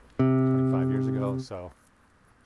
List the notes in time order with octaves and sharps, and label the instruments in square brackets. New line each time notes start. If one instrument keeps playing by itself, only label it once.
[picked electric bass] C3